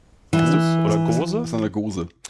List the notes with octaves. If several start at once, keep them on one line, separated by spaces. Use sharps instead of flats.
E3